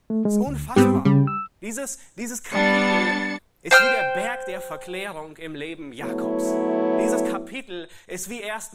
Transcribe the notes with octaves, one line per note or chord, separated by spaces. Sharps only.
A3
G#3
D2
G#2 G3 B3 C4 G4
C#3 G3
E6
G3 B3 D4 A6 C#7
C5 G5 F6
F#3 A3 B3 E4 C#5